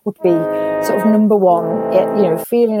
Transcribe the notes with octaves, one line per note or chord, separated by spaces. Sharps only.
G#1 G#2 E3 G#3 D#4
C3 E3 A3 C4 D#4